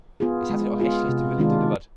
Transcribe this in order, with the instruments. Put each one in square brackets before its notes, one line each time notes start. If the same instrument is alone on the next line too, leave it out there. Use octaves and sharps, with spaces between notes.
[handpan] B3 F4 G#4
G#3
B3 F4 G#4
C3
D#3 G#3 D4 F4